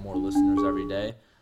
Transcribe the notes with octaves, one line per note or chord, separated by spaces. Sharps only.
D4
D4
G#4